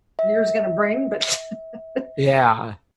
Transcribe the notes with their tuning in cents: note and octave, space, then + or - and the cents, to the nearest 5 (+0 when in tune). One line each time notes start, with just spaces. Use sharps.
E5 -30